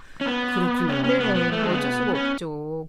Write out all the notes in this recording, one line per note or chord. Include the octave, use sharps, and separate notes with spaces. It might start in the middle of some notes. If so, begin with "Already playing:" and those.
C#4
B3
C#4
C#4
B3
B3
A3
G#3
B3
C#4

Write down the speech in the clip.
그렇군요. 네, 어쩔 어. 수가 없죠.